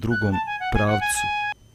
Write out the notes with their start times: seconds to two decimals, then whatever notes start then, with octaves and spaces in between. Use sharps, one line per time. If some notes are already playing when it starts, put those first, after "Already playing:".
0.11 F#6
0.32 A5
0.46 G#5
0.60 F#5
0.74 G#5
0.87 F#5
1.01 G#5
1.15 G#5